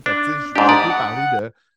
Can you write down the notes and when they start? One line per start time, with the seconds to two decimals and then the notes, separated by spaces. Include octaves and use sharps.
0.06 D4
0.56 G#2 D4 G4
0.69 D5 D#6
0.90 F#5